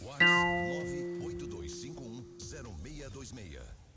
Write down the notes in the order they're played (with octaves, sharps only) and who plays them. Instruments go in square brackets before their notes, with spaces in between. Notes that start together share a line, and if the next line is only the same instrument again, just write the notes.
[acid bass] F3 [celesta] B6 F7